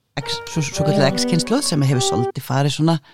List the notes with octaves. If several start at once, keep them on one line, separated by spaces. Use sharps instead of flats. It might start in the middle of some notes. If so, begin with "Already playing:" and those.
A#4
G3
B3
C#5
G4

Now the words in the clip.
svo, svo kallar X-kynsluð sem hefur svolítið farið svona